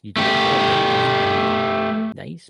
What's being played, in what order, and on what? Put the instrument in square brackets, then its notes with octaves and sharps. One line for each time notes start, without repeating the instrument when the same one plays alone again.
[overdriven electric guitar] A3 G4